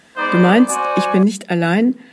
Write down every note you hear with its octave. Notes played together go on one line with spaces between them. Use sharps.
G#3 B3 D#4 C5 D5
F#4 C5 D5 G#5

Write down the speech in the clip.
Du meinst, ich bin nicht allein?